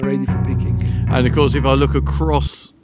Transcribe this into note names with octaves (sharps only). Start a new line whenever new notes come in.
G3
A#1 F#2 B2 F#3
D2 A#2 E3 G3
C#2 D#3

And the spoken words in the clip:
ready for picking. And of course, if I look across